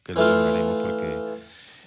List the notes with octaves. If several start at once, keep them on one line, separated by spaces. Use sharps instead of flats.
E3 A3 F4